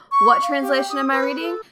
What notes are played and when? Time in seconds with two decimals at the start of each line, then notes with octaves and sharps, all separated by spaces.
0.11 C#6
0.43 F5
0.61 G4
0.90 D#6
1.11 B4
1.39 A4